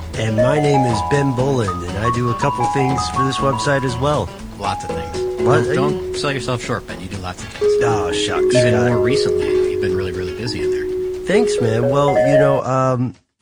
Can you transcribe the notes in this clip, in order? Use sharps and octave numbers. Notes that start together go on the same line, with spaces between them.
C#5
D#5
F#5
G#5
B5
D#6
C#6
B5
G#5
F#5
D#6
C#6
B5
G#5
B4
F#4
F#4
G#4
D#4
D#4
F#4
D#5
B4
F#4
G#4
D#4
F#4
D#4
F#4
G#4
B4
C#5
F#5
D#5
C#5
D#5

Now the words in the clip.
And my name is Ben Bowlin, and I do a couple things for this website as well. Lots of things. What? Don't, don't sell yourself short, Ben. You do lots of things. Oh, shucks. Even Scott. more recently, I know you've been really, really busy in there. Thanks, man. Well, you know, um,